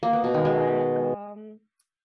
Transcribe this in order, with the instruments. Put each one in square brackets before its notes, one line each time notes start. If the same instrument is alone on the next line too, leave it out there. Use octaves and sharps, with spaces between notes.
[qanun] A#3
B3
B2
D#3
G#3